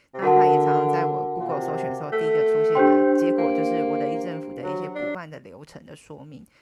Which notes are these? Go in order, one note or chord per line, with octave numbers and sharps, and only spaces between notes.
C3
D3 F#4 A#4 F#5 A5
A#2
C3
A3
D4 G4 C5 G5 C6
A#3
F#3
D4